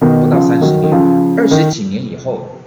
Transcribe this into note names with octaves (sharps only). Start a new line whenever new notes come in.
B2 D#3
C#3 F3
D#3 F#3
D#3
C#3 F3
C#3
D#3